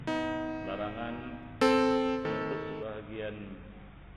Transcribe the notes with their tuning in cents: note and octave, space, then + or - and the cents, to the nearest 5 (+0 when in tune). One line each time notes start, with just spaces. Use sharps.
B3 +15 D#4 +25
C4 +0 A4 -5
D#3 +20 A4 +0